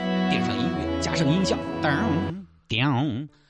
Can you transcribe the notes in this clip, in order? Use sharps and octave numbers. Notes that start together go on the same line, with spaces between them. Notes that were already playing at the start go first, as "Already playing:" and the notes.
Already playing: F#2 F#3 B3 E4 F#4
E2 C#3 E3 C#4
F#2 C#3 E3 B3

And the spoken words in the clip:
点上音乐，加上音效，噔噔。